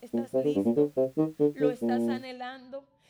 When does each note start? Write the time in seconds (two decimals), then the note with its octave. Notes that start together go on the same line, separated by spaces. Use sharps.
0.13 A#2
0.34 C3
0.45 D3
0.55 G2
0.65 A#2
0.76 D3
0.97 C3
1.18 D#3
1.40 D3
1.61 D3
1.82 A#2